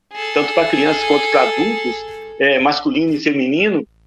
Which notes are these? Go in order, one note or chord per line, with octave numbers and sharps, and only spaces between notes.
G#4 A4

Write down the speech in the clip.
Tanto para crianças quanto para adultos, é, masculino e feminino,